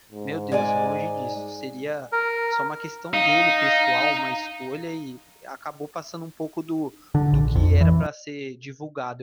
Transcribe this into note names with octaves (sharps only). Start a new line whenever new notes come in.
G#2
G#3 D5 G#5
A#4
D#4 F5
D3
A#1
F2
E3